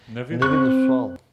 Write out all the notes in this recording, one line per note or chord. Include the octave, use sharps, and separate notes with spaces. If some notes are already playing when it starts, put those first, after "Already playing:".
C4 C#6 F#6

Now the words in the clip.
Na Na vida. pessoal.